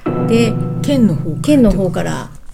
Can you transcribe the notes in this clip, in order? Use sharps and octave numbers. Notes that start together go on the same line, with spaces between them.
B2 D3 D#3 F3 E6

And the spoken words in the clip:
で県の方県の方から